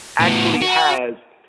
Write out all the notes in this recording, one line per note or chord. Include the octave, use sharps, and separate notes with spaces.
A2 B3
F#4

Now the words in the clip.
actually has